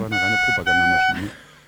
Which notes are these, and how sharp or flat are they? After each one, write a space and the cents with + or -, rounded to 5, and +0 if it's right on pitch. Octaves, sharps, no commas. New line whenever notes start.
F#5 -15
F#5 +25